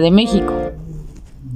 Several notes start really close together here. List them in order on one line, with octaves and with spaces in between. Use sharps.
A#3 F3 D3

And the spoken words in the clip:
de México.